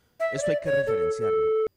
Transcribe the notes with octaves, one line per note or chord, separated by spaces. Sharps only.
E5
C#5
D5
C#5
A4
A4